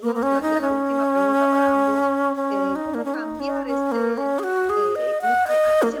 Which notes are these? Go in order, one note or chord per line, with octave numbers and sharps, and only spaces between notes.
A#3
A#3
C#4
D#4
C#4
C#4
D#4
A#3
C#4
D#4
C#4
C#4
A#3
C#4
G#4
F#4
G#4
D#5
F#5
D#5
A#3